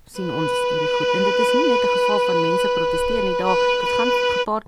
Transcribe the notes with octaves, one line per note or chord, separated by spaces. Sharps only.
B4
B4
B4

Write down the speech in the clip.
sien ons hierdie goed. En dit is nie net 'n geval van mense proteseer nie, daar dit gaan gepaard